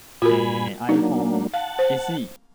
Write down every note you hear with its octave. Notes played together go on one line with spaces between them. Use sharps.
A#2 F4 F#4 A#4 G#5 B5
F#3 A#3 D4 D#4
F5 F#5 A5
C5